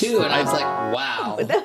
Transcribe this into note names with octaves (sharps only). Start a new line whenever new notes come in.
B4
F#2 G#4 C#5
F#4 B4
C#3
E4 G#4
F#2 C#4 F#4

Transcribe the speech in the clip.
too, and I, I- was like, wow.